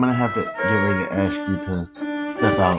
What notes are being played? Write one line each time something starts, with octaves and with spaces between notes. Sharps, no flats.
E5
A#4 C#5
D4
D4
G4 D5